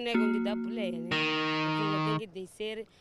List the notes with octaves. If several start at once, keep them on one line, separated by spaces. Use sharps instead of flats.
A#3 F#4
D#3 A#6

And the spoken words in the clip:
negam de dar boleia, né? As pessoas já têm que descer